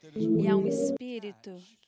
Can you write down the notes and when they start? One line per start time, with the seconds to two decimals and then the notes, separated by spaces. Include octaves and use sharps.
0.16 E3 A3
0.40 G3
0.65 A#3 C#4